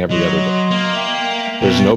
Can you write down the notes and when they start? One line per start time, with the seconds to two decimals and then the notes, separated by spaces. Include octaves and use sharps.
0.10 F#3 D#5 C6
0.71 A#3
0.95 A#4 E5 G5
1.62 B2